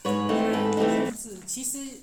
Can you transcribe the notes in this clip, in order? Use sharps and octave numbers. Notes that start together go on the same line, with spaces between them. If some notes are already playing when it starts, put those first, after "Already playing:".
G#2 B4 C#5
E3 A3 C4 D#4
G#2 A4 B4
E3 A3 C4 D#4